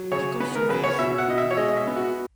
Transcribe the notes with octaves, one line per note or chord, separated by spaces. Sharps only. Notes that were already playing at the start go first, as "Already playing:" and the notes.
Already playing: F#3
C#3 C#5
B3 B4
A#4
C#3 B4
C#5
B2 E5
F#5
B2 D#5
E5
C#5
G#3 D#5
D#5
E5
B3
F#4